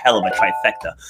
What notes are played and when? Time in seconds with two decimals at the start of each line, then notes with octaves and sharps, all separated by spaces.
0.15 D#5
0.23 F#5
0.31 C5
0.39 A5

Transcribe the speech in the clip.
hell of a trifecta.